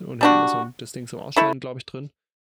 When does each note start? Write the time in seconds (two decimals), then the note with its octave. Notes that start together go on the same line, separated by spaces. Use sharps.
0.21 G3 D4 F#4
1.36 A3 E4